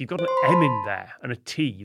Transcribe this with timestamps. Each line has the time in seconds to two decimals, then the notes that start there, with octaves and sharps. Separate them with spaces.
0.19 C5
0.28 C6
0.37 B5
0.46 A5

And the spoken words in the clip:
You've got an M in there and a T.